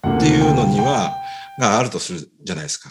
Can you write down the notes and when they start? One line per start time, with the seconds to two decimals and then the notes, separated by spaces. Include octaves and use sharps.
0.04 D2 C3 F3 A#3 F#5
0.41 G5
0.79 G5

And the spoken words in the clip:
ていうのには、があるとするじゃないですか。